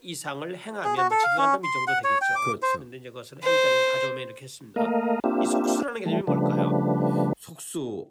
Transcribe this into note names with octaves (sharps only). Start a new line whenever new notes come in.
G#4
F#4
A4
F5
C#4
C6
F#5
C#5
G5
D6
C5
C5
A3 A#3 A#4 D#5 F5
A#3 C4 D4 F4 G4 E5
E3 G3 A3
C#3 F3 G3 A3 D4 B4